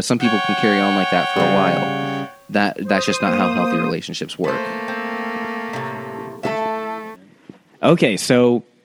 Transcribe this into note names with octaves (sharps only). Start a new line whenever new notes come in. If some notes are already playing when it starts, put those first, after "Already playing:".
C#5 F#5 G5
C#3 G3
C5 D#6
A#3
A3 A#3 B4 C5
C4
A2 C3
A3 E4 F4 A4